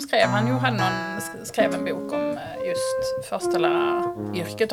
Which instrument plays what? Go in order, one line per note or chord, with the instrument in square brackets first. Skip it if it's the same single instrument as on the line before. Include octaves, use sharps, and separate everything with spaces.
[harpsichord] B2
E3
[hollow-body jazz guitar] G#3 C#4
[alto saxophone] D4
[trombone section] C5
F4
G#2